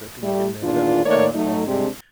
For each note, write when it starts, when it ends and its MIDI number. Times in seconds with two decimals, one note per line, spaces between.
0.23 0.47 55
0.23 0.47 57
0.62 1.05 40
0.62 1.05 46
0.62 1.05 51
0.62 1.05 62
0.62 1.05 65
1.05 1.26 51
1.05 1.26 57
1.05 1.26 58
1.05 1.26 70
1.05 1.26 73
1.05 1.26 74
1.35 1.66 54
1.35 1.66 57
1.35 1.66 63
1.67 1.87 48
1.67 1.87 55
1.67 1.87 56
1.67 1.87 60
1.67 1.87 62